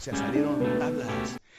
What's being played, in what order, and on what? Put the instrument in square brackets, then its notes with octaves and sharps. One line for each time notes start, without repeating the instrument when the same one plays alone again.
[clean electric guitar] C#2 C#3 G3 C#4
[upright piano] D4
[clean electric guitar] C#2 B2 A3 [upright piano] B3
[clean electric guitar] B2 A3 C#4 G4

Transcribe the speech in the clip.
sea, salieron tablas.